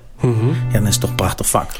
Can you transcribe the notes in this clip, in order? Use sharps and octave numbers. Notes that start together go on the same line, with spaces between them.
B2 D4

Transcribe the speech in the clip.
Ja, dan is toch een prachtig vak.